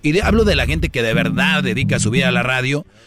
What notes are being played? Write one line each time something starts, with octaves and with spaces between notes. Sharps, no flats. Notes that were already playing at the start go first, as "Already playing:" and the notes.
G#1 D#2
D#3 F#3 B3 C4
F#3
A2 D#3 G3
F3 F#3